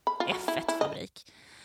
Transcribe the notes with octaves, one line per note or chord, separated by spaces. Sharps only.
B5
F4
F#3
E4
E4
D#5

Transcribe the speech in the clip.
F1-fabrik.